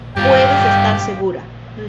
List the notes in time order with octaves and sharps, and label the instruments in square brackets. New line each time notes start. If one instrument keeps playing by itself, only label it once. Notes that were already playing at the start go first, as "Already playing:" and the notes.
[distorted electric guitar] G2 F4 [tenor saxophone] G4 [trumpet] G5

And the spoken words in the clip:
puedes estar segura.